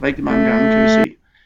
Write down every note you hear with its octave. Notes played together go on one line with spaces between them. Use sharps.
A3